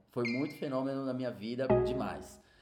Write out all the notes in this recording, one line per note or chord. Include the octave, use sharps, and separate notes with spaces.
C7 D7
B1 G#3 F#4 D#5 G#5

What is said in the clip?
Foi muito fenômeno na minha vida, demais.